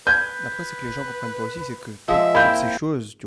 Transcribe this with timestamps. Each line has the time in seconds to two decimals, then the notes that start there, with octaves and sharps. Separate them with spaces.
0.07 B4 G6 G#6
2.08 F3 G#3 E5
2.35 A#3 C4 E4 B5 G6